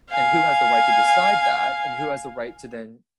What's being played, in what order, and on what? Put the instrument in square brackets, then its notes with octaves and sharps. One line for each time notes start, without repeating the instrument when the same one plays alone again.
[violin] F5 G#5